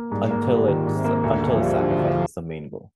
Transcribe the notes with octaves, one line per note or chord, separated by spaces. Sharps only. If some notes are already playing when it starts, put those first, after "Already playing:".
Already playing: A#3
G#2 G3
A#3
D3
G3
A#2 D#3
G#2
C3
A#3
D2 D3
A#3
F3
G3
D3
D2